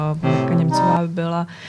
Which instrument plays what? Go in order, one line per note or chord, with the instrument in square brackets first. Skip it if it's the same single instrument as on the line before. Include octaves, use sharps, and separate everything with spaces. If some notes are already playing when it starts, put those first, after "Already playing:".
[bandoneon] A2 [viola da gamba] C3
[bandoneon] G3 D#4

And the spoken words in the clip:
Mirka Němcová byla